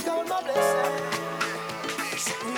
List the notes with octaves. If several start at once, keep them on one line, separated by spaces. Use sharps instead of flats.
G#4 C#5 D5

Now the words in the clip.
count my blessings. Sitting